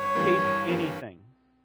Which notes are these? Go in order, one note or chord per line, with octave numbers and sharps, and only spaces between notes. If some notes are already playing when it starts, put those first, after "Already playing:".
Already playing: G1 C#5
G2 E3 G3 A#3
G1
G2 E3 G3 A#3